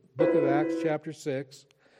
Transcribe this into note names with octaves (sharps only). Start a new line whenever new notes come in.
E4 B4 C5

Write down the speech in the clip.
book of Acts, chapter 6.